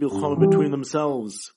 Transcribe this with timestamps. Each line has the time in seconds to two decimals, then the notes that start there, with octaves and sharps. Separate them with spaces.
0.11 G2
0.36 E3 G3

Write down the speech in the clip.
Bilchom between themselves.